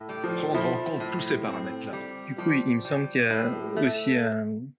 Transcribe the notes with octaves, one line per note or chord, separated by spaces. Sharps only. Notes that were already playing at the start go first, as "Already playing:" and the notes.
Already playing: A2
G3
F3
F3 E4
A2
C4
G3
F3 G3
G3
A2
A3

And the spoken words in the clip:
prendre en compte tous ces paramètres-là. Du coup, il me semble qu'il y a aussi